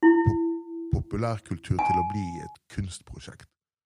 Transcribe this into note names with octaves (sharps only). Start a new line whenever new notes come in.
E4
G#5